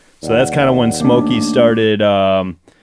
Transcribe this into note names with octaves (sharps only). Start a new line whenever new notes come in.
D#2 D5 F#5
A3 A#3 D4 D6